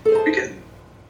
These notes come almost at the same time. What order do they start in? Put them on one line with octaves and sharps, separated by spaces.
A4 G#4 C5 A#5 A5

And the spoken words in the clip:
we can.